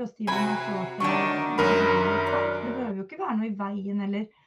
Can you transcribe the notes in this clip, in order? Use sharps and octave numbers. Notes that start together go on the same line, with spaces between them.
C3 C4 F#4 G#5 B5
F#2 D3 D#3 D4 C#6
F#2 A2 D#3 F#3 A#4 C#5 F#5 B5
G3 D5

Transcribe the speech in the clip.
hos de hvor man så at det, det kanskje var litt seint. Det behøver jo ikke være noe i veien eller